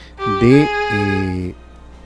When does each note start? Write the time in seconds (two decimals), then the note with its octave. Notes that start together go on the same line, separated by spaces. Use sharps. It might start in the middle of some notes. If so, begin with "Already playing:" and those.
0.19 G4
0.50 G#4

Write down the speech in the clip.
de, eh,